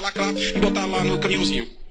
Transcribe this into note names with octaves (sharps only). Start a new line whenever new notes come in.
G3 D4 A4
C5
G3 A#3 D4 A#4
D3 G3 D4 A#4
G3 D4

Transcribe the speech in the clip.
lacrar e botar lá no caminhãozinho.